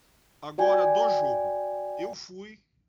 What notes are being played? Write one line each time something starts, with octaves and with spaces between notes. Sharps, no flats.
F#4 D5 G5 G#5